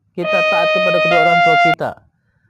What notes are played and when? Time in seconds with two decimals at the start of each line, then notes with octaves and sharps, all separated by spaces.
0.24 D#5
1.11 F5